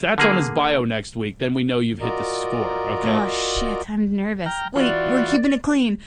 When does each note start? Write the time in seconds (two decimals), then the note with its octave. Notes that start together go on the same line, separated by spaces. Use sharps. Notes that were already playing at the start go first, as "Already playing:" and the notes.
0.18 D3 A#3 G#4
2.01 F4 F#4 A#4 D5 D#5 A#5
4.46 G5 A#5 F6
4.76 E3 F4 F#4 D5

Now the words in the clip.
that's on his bio next week. Then we know you've hit the score. Okay. Oh shit! I'm nervous. Wait, we're keeping it clean.